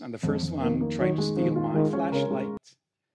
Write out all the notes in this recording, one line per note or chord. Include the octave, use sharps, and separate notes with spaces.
F2 G#3
F2
D#3 A#3
A#3
D#3 F#3
G#3
D#3 F3
F4
D#3 G#3
C#4
C#3 A#4
G#3